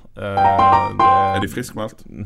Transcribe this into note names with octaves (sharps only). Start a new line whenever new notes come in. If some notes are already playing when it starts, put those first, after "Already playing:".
G5
F5 A#5
G5 C6
A#5 D6
G5 C6